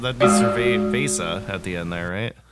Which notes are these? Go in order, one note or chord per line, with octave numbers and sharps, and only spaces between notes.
G#3 F#4 D5